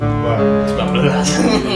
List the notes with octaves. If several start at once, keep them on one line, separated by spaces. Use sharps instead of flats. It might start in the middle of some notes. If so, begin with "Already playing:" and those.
Already playing: A2 D3
C#3 G#3
D3 F#3
D3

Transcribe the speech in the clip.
wah. 19.